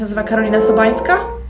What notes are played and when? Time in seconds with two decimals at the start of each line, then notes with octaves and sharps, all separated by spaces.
0.11 A1 A2 F3
0.50 A4
0.89 A#4